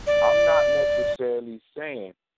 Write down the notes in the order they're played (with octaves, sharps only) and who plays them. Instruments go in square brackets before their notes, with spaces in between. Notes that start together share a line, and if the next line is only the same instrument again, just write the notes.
[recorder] D5